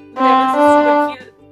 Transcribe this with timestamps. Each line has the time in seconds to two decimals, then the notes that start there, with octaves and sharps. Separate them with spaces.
0.18 C4
0.57 D4